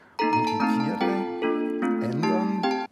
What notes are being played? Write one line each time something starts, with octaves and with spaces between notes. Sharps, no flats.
A#3 D#4 A4 A#5
A#5
A5
A3 C4 D#4 A#5
A5
C4 F4 A4 G5
A#3 D4 F4 A4
A3 C4 F4
A3 D#4 G4 A5
C4 G4 G5
A5